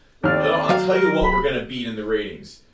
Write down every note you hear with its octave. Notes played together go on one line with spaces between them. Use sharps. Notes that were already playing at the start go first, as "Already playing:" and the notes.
D#2 C4 A4 D5 F6
F#3 F5
A#4
B5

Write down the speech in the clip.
"Oh, I'll tell you what we're gonna beat in the ratings.